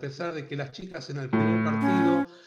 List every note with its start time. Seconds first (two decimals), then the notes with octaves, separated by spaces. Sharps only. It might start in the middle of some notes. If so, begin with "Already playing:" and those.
1.33 A2
1.81 C#4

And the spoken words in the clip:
pesar de que las chicas en el primer partido